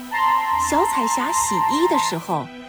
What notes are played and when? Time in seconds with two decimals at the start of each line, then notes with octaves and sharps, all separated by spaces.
0.11 A5 A#5 C6